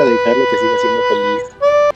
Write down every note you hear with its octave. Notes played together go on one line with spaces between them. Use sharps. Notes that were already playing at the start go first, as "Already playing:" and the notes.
Already playing: B4
D5